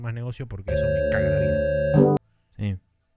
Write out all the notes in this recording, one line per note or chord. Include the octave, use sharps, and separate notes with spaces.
D2 C5 C#5
D3 G3 B3